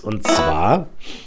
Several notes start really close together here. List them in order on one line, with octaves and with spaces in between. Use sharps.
B3 E4 F#4 A4 B4